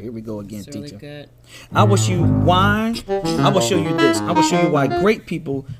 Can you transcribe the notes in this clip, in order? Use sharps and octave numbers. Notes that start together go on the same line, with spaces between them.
A2
G#1
G3
E3
C#3
A#2
G2
E3
E4
G#2
D#4
F3
C#3
F4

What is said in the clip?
Here we go again, really teacher. good. I will show you why. I will show you this. I will show you why great people